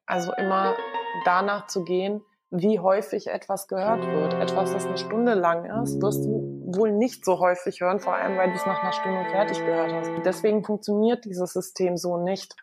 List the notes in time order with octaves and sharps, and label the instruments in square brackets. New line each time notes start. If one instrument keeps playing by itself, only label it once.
[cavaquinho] F#5
F4
F5
A#4
C#5
A#5
C6
[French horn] C3 [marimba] F3 [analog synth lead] F#4 [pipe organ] C5
[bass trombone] C#2
[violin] A3 B6 [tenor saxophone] C4
[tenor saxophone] D5
E3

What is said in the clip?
Also immer danach zu gehen, wie häufig etwas gehört wird. Etwas, das eine Stunde lang ist, wirst du wohl nicht so häufig hören, vor allem weil du es nach einer Stunde fertig gehört hast. Deswegen funktioniert dieses System so nicht.